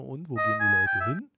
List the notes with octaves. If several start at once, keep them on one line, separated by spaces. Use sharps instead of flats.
D#5
G#5
G5
E5